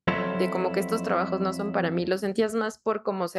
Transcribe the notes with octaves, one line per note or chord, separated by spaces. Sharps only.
F2 F#3 E4 F4 A4 C#5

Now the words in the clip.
de como que estos trabajos no son para mí, ¿lo sentías más por cómo se